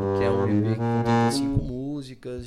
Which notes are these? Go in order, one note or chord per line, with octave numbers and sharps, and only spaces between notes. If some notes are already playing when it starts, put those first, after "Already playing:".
Already playing: G2
G#2
A2
A#2
A#2
C#3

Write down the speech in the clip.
que é um EP que contempla cinco músicas.